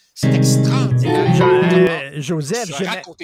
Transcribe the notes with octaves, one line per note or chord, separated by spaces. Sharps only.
C3 D#3 G3 G#3 C#4
B2
D#4 F4 F#4 G#4 A4
C2 E3 F#3 G5
F4 F#4 A4 C5 B5
F3 G3 F4 F#4